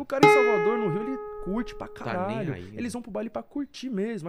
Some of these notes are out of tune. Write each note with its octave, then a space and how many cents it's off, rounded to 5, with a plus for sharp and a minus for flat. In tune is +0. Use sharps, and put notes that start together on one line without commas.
G#4 +20